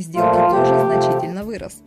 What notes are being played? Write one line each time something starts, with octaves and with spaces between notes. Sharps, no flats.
A#2 F3 A3 F4
F4
C3 F3 A3 G4
C3 F3 A3